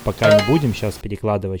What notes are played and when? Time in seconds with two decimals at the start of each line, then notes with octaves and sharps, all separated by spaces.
0.23 D#3
0.31 D#4
0.39 G#4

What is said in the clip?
пока не будем сейчас перекладывать,